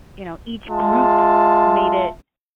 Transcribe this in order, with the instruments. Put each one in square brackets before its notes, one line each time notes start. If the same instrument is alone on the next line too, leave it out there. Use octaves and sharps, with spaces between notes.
[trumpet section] G#3 F4 E5 A5